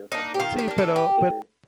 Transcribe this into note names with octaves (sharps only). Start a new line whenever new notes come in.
A#3 D4 D#4
G4
D#3 F4
G4
A#3 D4
A4
G4